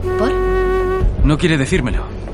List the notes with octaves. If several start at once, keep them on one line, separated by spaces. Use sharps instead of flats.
F#4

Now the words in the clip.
¿Por? No quiere decírmelo,